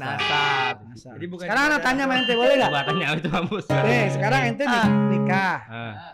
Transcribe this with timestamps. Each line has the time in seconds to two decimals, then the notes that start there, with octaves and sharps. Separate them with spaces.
0.20 G4 G#4
2.14 A6 F7 G7
2.43 C5 D#5
2.86 G4 D6
3.70 C#3 D#5 G5
4.83 C#3 G#3